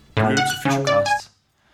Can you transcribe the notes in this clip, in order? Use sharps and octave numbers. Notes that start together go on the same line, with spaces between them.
A2
F#5
F#6
C#3
D5
G#5